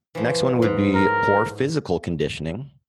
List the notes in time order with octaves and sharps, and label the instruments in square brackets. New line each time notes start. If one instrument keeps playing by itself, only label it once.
[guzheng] E3 F3
G#2
[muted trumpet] A#4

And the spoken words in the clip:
Next one would be poor physical conditioning,